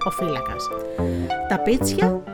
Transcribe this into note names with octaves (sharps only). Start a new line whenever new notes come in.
D6
F2
F#5
G2
F#3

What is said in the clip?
ο φύλακας. Τα πίτσια